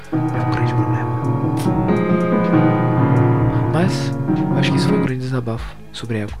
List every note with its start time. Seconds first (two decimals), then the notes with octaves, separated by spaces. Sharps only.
0.12 B2 D#3
0.34 G#2 B2
0.56 A#2
0.78 G#2
1.00 A#2
1.21 A#2 C#3
1.43 B2 D#3
1.65 D#3 F#3
1.88 F3 G#3
2.09 F3 G#3
2.32 G#3 B3
2.53 B2 D#3
2.97 A#2 C#3
3.14 B2
3.19 A#2
3.41 G#2
3.63 A#2
3.84 A#2 C#3
4.28 D#3 F#3
4.51 C#3 F3
4.71 C#3 F3
4.89 G#3